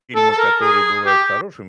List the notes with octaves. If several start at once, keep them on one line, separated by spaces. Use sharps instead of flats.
A4
A4
A#4
G#4
G4